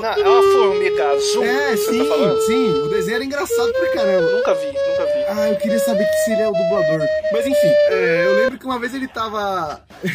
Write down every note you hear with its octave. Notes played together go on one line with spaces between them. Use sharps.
G#4
G4
G#4
A4
G#4
A4
A#4
C5
C#5
B4
C#5
C#5
D5
D5
D5
C#5
D5
D#5
E5
E5
D#5
D#5
D#5
D5
C#5
D5
A4
A#4
B4
C5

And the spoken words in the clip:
Não, é uma formiga azul é, que você sim, tá falando? sim. O desenho era engraçado pra caramba. Nunca vi, nunca vi. Ah, eu queria saber que se ele é o dublador. Mas enfim, é, eu lembro que uma vez ele tava.